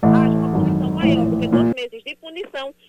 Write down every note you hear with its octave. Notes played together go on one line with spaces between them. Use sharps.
A1 A2 E3 A3
G#1 F#2 D#3
A#1 A2 E3
A#2